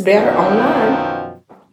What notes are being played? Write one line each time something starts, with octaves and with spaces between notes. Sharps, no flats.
F#2 B2 D#3 F3 F#3 G5